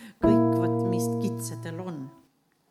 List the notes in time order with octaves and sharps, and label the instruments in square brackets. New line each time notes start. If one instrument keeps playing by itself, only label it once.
[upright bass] A#2 [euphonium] A#3 [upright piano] E4